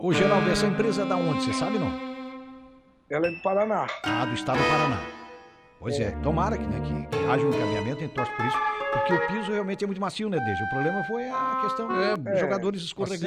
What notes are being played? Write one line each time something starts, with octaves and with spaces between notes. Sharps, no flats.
D3 G#3
C4
E7
G3 D#4 F#5 F6 F7
D#2 A3 E4 F4 A4 B4 D#5
D2 A#3
D#3 C#4 A4
G#3 A3 D#4 B5
G#4
G#4
D6
C#5
G#4
A#4
G5
C4
F#4